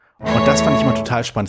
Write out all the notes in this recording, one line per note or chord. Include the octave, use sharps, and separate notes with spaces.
E2 E3 A3 C#5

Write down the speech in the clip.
Und das fand ich immer total spannend.